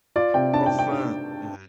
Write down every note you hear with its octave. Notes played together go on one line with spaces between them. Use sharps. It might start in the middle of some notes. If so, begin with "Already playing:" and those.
F4 D5
C3 G5
D4 A5
G5
D4
G5
D4